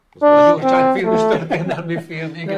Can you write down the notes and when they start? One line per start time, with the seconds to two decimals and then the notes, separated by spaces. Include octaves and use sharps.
0.22 D4
0.63 C4
1.04 A3